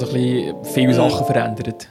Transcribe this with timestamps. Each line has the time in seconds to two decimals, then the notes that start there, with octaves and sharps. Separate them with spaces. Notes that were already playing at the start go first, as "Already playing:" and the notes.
Already playing: D3 F#3 B3
0.18 C#4
0.64 C#3 F3 A3 C4 D4
1.11 F4